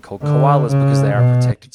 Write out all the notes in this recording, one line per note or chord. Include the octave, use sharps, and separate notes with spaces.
D3
C#3
B2